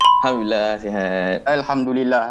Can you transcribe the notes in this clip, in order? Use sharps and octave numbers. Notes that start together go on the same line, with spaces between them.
B5 C6